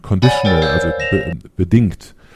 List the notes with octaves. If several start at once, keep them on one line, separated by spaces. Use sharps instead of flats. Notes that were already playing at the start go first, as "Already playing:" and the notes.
C#5 D5 F#5 G#5 B5
A#4 C5 G5 E6 A6
C5 C#5 F5 E6 G6
A#6 E7 F7